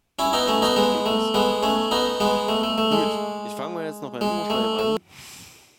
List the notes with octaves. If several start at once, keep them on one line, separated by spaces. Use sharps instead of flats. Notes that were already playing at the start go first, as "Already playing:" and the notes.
C#4 E4
B3 D#4
A3 C#4
B3 D#4
G#3 B3
A3
G#3 B3
A3 C#4
B3 D#4
G#3 B3
A3
A3
A3
G#3
G#3
A3
A3